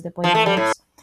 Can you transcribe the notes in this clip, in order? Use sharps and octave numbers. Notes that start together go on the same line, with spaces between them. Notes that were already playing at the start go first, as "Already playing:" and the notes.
F3
A3
G3
A2